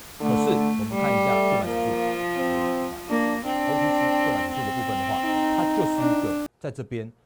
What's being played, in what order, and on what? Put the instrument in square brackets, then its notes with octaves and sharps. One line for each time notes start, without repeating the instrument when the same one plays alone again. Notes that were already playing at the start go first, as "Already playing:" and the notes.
[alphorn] D3 [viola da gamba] A3
[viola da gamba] A3
G3
[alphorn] A3
[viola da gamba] F3 [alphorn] A#3
[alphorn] C4
[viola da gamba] A#3 [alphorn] D4
[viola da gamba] C4 [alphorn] D4
[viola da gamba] C4
[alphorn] D#4
[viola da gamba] D4